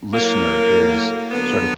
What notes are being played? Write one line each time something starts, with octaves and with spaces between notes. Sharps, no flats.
A2 F#3 A#3
D3 F#3 B3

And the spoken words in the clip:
listener is sort of